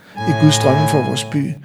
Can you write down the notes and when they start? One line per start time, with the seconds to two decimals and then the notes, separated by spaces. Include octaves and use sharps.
0.18 A2 G#5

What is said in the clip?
i Guds drømme for vores by?